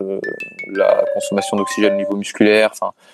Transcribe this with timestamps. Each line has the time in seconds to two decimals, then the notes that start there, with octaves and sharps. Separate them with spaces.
0.24 A6
0.40 E7
0.59 C#7
0.75 G6
0.90 D5
1.07 C#5
1.23 F7
1.38 G5
1.58 C6
1.71 A#6
1.84 D5